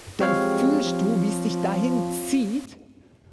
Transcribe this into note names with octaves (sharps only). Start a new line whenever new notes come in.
F3 F#3 G#3 C4 G4 C#5 F5
F3
F4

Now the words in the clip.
dann fühlst du, wie es dich dahin zieht